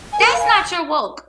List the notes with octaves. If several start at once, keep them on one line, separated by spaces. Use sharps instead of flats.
G#5
A#4
B5
F5
G#5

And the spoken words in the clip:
That's not your woke.